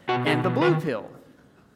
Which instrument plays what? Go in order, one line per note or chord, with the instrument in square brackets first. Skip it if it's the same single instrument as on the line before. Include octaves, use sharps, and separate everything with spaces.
[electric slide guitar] B2 F#4
B2 G#4
B2
D#3 B4